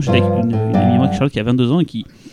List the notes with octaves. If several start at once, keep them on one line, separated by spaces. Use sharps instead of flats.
G2 F3 F4 C5
A2
G2 F#3 G4 D5